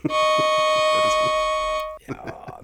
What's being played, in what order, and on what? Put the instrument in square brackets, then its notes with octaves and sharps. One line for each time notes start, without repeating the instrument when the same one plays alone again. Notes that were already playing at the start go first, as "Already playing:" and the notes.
[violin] D#5 C#6